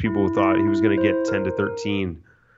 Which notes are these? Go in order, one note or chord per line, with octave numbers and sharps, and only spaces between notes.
E4
E4
E4
C5
A#4
A#4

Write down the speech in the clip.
people thought he was going to get 10 to 13.